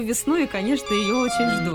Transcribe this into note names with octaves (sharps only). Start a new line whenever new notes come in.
G#4 C#5
D6
E3 B3 F4 F5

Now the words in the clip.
весну и, конечно, ее очень жду.